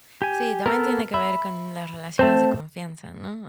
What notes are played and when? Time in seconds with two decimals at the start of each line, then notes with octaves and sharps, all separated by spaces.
0.22 G4 G#5
0.66 B3 A4 A#4 F6
1.14 E5 B5
2.19 A3 C4 C5 A5